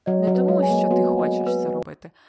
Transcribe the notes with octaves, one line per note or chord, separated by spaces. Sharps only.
F#3 D#5
F#3
B4
G#3
G#5
A#3
B3 F#4
D#5
B4